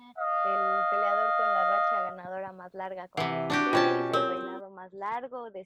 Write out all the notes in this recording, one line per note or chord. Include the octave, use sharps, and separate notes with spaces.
D#5 F5
C3 E3 F#5
D4 F#4 G4
B2 C#4 F4 G5 A5 B5
C4 A#4 C#5